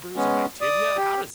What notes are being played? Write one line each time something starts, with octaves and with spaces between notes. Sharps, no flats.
G#3 B3 C#4
D5 D#6
G4